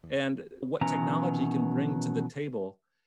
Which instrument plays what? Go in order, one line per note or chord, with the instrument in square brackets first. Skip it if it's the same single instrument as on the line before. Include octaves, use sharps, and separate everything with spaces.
[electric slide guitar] B2 D#3 E3 F#3 C#4 A#5